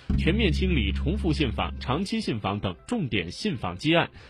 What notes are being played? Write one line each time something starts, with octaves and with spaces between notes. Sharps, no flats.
C#2 G3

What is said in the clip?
全面清理重复信访、长期信访等重点信访积案，